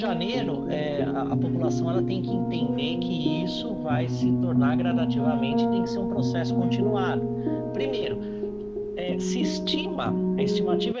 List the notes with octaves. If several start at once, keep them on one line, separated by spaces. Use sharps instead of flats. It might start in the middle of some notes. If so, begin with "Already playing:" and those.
A#3
C#3
F3
C#3
B2
F4
F4
A#3
B3
F3
D#4
B3
B2
B2
B2
A#3
A#3
A#3
A#3
B2
A#3
G#4
A#3
D#4
G#4
G#3
G#4
G#4
F#3
D#4
D#4
F#3
G#3
F4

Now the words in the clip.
Janeiro, é, a, a, população ela tem que entender que isso vai se tornar gradativamente, tem que ser um processo continuado. Primeiro, é, se estima, a estimativa